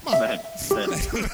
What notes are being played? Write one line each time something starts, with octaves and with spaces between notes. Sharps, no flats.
E5
G4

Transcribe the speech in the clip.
Va bene, bene.